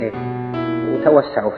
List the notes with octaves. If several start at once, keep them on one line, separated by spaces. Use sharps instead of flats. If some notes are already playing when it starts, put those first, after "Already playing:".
Already playing: G3
B2
A#2 E4
C#4